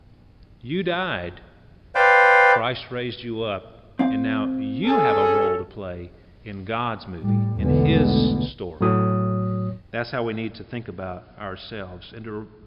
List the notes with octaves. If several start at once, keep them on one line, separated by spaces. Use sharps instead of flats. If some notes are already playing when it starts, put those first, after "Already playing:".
B4 C5 D5 F5 G5
C4 F5
C#4 G#4 A4
A2 G3
B1 E2 D3 G#3 A3 B3
A2 F#3 C#5 D#6